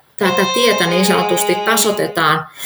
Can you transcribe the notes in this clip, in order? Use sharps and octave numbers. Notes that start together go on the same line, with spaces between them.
C5
G#3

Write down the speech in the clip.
tätä tietä niin sanotusti tasotetaan,